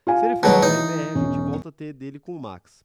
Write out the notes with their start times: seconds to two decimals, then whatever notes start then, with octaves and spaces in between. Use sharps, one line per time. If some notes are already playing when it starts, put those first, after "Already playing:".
0.07 F4 F5 G#5
0.43 B2 D#3 F#3 G3 G#4
0.63 E3 D#4
1.15 E1 C#4